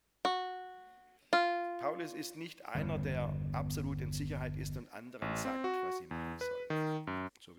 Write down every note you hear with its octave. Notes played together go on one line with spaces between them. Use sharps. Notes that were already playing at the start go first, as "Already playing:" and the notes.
F#4
F4
G1 E2 C#3
A1
C4
F#4
E2
B4
D#3
F#2